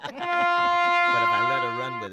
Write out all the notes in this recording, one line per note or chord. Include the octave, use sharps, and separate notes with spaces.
F4 F5